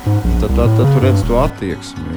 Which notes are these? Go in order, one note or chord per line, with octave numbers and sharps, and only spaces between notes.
G#2
A#1
C2
A2
C#3
G2
D#1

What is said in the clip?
tad, tad, tad tu redz to attieksmi.